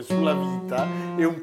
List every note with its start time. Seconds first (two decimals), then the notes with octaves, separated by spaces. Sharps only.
0.10 F#3
0.78 F3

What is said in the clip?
sulla vita e un